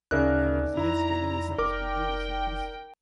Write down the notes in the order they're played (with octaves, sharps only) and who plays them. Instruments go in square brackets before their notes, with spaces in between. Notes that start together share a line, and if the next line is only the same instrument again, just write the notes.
[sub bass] D2 [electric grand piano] C#3 A#4 F#6 [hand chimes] D#4 D5 E5
[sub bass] F2 [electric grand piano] E4 [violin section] A#5
[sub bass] F1 [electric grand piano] A#4 D6 [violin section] G5